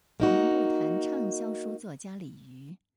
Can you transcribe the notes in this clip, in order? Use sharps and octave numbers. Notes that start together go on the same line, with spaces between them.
A#3 D#4 F#4